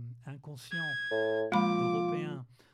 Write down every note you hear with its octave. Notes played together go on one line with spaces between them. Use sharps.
G#6
A2
A#2 F3 G#3 F4 B5 D6